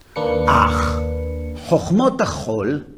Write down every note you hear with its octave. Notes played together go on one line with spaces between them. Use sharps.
D#2 A#3 D4 B4 C#7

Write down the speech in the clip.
אך חוכמות החול